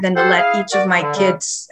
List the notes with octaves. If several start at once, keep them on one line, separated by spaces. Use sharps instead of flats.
G4 A4 C5 F#5
E4 G#4 F5
F#4 A#4 D5
F#3
D3
C#3 G3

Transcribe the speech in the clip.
than to let each of my kids